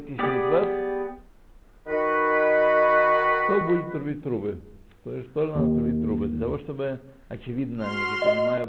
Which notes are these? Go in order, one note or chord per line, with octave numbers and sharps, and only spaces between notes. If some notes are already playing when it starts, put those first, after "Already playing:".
B3 G4 G#4 D5 D6
D#3 F#4 B4
D#2
F#4 C6 F6
D#5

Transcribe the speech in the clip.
теснит вас, то будет трубить трубы. То есть что надо трубить трубы? Для того, чтобы, очевидно, как я понимаю,